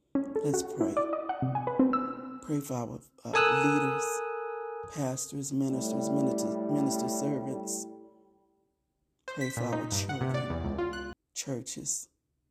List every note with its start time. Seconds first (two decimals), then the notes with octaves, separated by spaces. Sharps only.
0.15 C#4
0.36 A4
0.54 F#4
0.81 E4
0.97 D5
1.13 D#5
1.29 F#5
1.42 C3
1.55 G#5
1.67 B4
1.79 C4
1.93 E6
3.34 A4 A#4 G#5 D#6 E6 F#6
5.67 A2 G3
9.28 C5
9.41 B6
9.57 A#2
9.72 D#4
9.92 G2
10.09 F#5
10.21 C3
10.34 D5
10.50 E2
10.64 C#2
10.78 F4
10.93 F#6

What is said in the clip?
Let's pray. Pray for our uh, leaders, pastors, ministers, minister, minister servants. Pray for our children, churches.